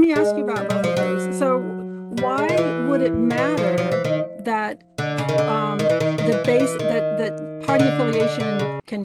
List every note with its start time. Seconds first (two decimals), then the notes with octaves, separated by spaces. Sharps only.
0.16 G#3
0.56 G3
0.70 G3
0.84 F3
0.97 F#3
2.17 G3
2.38 G#3
2.49 D#3
2.57 E3
3.30 D#3
3.38 E3
3.57 F3
3.78 F3
3.92 E3
4.04 D#3
4.98 D3
5.18 C#3
5.29 D#3
5.38 D3
5.79 D#3
5.90 E3
6.00 D#3
6.18 D#3
6.32 E3
6.44 D#3
6.60 E3
6.79 D#3
7.68 D#3
7.79 D3
8.13 D#3
8.20 D3
8.40 D3
8.59 C#3